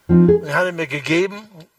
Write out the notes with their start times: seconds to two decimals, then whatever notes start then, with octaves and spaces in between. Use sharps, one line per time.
0.09 F3 C4 D#4
0.28 G#4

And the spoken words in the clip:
Und er hat mir gegeben,